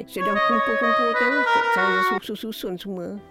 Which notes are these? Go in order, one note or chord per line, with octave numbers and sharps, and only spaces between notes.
C#5
D#5
C#5
D#5
B4
B4
A#4
A#4
F#4